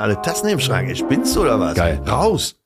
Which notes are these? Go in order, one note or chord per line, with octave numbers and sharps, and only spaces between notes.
G#3 F#4
C3
C4 D4 E4 F4 D#5
C#2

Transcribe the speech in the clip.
alle Tassen im Schrank. Ey, spinnst du oder was? Geil. Raus.